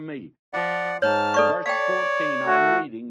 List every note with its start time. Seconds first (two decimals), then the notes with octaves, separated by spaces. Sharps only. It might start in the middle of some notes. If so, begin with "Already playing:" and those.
0.53 F3 D5 F#5
1.02 G#2 C#5 A5 F6
1.34 A4 D5 C#6
1.66 C#5 D5 F5 G5
2.45 A3 F#4